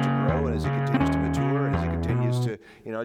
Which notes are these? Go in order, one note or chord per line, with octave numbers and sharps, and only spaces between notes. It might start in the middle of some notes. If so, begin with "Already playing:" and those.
Already playing: C#3 A#3
D#2
C#3
C4
D#2 C#4
C#3
E2
B2